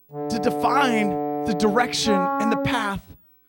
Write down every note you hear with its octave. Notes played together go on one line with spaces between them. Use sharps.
D3
C#4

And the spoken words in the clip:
to define the direction and the path